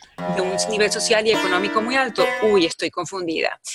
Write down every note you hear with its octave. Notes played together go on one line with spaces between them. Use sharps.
F2
D4 E4 A#4
B3 C5